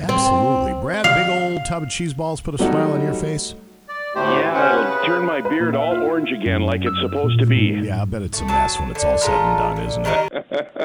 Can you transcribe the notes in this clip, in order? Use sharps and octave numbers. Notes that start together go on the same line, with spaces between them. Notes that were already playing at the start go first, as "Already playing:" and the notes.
C4
F5
F#3 G3 A3 D#4 F#4
D5
D2 A2 A3 G4 C5
C3 C#4 C5 F#5
C#3 B4
B4
A#2
E5
F4
E4
F#2
E6
A#2
G#2
A3
F#3 A5
D3
G#3 A3 F4 A#4
D3
D#3 G3 A#4 D#5